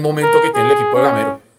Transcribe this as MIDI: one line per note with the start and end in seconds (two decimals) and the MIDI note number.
0.22 0.49 70
0.55 0.91 68
0.95 1.33 61